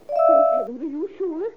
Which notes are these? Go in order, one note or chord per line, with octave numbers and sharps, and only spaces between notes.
D5 E5 F5 E6